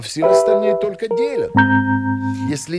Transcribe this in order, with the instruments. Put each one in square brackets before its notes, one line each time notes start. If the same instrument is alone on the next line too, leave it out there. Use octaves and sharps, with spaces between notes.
[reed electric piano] G4 B4 E5
A#4
G#2 C4 A#5 G6